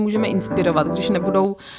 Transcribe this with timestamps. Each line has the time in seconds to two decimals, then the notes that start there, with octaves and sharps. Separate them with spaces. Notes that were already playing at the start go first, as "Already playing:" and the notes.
0.15 A2 G3 B4
0.50 E2 D3 G3
0.85 E2 E3 G3
1.04 B4
1.21 D3 G3 B4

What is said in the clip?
můžeme inspirovat. Když nebudou